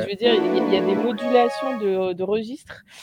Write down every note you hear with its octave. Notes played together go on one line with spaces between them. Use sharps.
A3 A#3 D4 E4 F#4 B4
C#5 D#5 G#5 C#6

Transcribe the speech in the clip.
je veux dire, il y, a- y a des modulations de, de registres